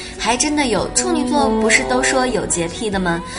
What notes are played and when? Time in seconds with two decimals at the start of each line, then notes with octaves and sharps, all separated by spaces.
0.97 B3
1.36 A3
1.72 C3